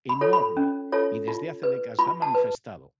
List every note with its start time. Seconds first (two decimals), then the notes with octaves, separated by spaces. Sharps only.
0.09 B5
0.21 F4 A4 C#5
0.33 B5
0.57 C#4
0.92 F4 A4 C#5
1.28 F4
1.63 B4
1.99 F4 B5
2.22 A5
2.35 B4